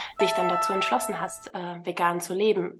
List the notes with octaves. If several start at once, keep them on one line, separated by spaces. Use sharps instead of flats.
E5 A5 E6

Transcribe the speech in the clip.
dich dann dazu entschlossen hast, äh, vegan zu leben?